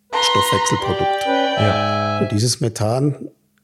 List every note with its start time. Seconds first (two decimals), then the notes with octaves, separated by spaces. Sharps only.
0.13 B4 A#5 C6
0.82 G4 D5 G5
1.27 C#4 B4
1.56 G#2 E5 G#5